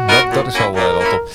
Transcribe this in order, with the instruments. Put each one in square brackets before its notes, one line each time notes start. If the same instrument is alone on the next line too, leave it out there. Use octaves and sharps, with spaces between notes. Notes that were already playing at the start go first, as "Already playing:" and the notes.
Already playing: [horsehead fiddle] F#4
[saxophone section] B3 D#4 A#4
A#2
A#3 C#4 E4
[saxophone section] A#2 [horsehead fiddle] A#4
[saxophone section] A#3 C#4 E4